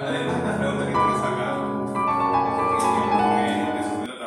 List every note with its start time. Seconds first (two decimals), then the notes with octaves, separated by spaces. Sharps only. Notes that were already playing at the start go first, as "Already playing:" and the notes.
Already playing: C#3
0.09 B3
0.26 F2
0.44 G#3
0.61 C#3
0.78 B3
0.94 G#3 B5 D6
1.11 B2
1.28 B2
1.45 C#4
1.61 G#3
1.78 B2
1.95 F#3 B5 D6
2.08 A5 C#6
2.13 C#4
2.20 A5 C#6
2.29 B2 G#5 B5
2.46 A3 A5 C#6
2.58 F#3 B5 D6
2.72 A5 C#6
2.80 C#4 G#5 B5
2.97 G#3 B5
3.03 A5
3.11 G#2 G#5
3.19 F#5 A5
3.30 G#2
3.47 D4
3.64 G#3
3.80 G#2